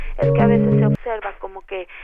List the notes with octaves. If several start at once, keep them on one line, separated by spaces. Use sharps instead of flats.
C#3 A#4 C#5
G#3
G#3
C#3